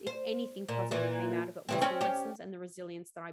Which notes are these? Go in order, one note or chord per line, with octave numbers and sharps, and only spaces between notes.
C5
A#2
A#2 E3
C#3 E3 C4
C4 C#4
C#4 G4